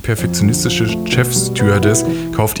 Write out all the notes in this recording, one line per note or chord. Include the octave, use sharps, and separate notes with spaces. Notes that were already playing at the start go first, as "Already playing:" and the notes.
F2
D3
F3
A3
B2
G3
B3
E4
E3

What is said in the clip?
perfektionistische Chefstewardess kauft